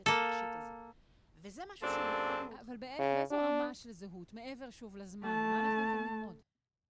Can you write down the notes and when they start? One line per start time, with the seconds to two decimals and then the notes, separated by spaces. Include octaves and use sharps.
0.06 A#3 A4
1.82 F#2 A#3 C4 D4 G#4 A4
2.99 C#3
3.31 D4
5.23 A3 A5